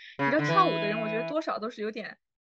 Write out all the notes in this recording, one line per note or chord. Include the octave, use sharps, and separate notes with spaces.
C#3
D3
E3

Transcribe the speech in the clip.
你知道跳舞的人，我觉得多少都是有点，